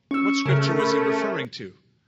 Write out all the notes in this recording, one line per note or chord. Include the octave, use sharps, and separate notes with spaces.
C#4 C#6 E6
C#3 G#3 A3 C#4 A#4
B5